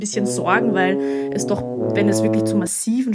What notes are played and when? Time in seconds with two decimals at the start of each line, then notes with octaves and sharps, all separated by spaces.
0.14 B2
0.55 C#3
1.37 B2
1.78 A2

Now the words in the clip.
bisschen Sorgen, weil es doch, wenn es wirklich zu massiven